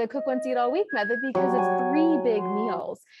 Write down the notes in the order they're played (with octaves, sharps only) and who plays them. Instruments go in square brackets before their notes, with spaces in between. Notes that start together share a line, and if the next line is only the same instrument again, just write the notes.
[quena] D#5
G#6
[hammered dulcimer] F#3 G3 [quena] C#5
[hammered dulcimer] G#5
[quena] C6